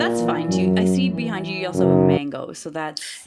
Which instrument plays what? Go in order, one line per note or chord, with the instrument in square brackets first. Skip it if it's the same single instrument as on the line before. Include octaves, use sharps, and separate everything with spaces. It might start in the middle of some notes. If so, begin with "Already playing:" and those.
Already playing: [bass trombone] A#2
[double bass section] E3
[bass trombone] F#2 [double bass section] F#3
[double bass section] E3
[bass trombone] F#2 [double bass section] C#3